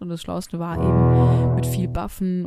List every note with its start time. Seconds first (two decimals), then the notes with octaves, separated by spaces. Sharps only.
0.74 E2 B2